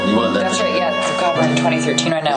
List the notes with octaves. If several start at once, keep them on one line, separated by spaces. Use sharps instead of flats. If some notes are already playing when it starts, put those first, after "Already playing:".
Already playing: G2 F#3 B3 C#5
C#5
C#5
C#3 E3 B3 D5